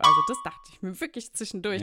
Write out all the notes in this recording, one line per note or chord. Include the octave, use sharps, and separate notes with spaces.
B5 C#6 D6